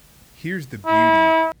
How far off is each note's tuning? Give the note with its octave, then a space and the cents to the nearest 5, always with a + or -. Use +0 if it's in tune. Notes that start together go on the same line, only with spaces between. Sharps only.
E4 -30